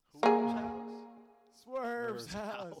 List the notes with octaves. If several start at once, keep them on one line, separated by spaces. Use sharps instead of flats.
A#3 G#4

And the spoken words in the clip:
So- Whose house? Swerve's Swerve's house.